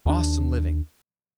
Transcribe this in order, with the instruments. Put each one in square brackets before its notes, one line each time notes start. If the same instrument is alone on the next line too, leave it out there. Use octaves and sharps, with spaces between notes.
[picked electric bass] D#2 D4